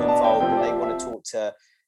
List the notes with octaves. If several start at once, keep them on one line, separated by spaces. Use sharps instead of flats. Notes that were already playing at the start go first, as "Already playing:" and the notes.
Already playing: E2 B2 B3 D4
A5
G5
C3 F3 C4 G5
D5
E5
E5